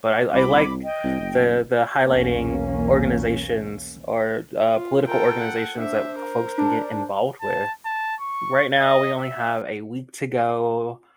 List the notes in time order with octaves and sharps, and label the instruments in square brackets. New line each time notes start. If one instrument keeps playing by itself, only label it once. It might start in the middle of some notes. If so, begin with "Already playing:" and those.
[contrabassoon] C2 [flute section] B5 D6
[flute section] D#5 G5
[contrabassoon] C2
F#1
[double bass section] B1 E2 A#3 C#4
[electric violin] F4
[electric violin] F4 A#4 [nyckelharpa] A4 G5
[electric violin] F#5
[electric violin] D4 E5 [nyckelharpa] C5
[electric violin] A#4
[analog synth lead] D4
[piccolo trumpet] A5
A5
C#6
D#5
E5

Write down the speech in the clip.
But I, I like the the highlighting organizations or uh, political organizations that folks can get involved with. Right now, we only have a week to go